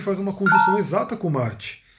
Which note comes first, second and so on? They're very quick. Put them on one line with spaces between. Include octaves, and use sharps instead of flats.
F6 F#6 A5 A#5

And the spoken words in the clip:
faz uma conjunção exata com Marte.